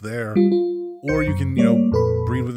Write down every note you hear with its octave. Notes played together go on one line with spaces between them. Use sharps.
G3 F4
F4
B1 C5 G6 C#7
F#2
G3 A3 A#3 C#5 D5
F2 A#2 A4 B4 B5